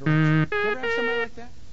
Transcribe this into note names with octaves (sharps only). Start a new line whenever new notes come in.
D#3
G#4
A#4